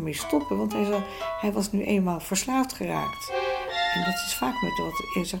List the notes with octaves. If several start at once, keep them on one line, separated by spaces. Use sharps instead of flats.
E4 F#5 C6 D6
B5
G#4
G4 C5 C#5
B4 E5 C#6
C#6
F#4 G4 C5 G5 G#5
F5 A5 A6 A#6
F6
B5
C#6